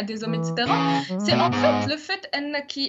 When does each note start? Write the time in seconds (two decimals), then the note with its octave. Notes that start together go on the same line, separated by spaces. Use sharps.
0.23 E3
0.66 C#3 E3
1.10 F#3
1.20 G#3
1.31 B2 A3
1.42 B3
1.53 G#2 B3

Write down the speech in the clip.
des hommes et cetera c'est en fait le fait أنك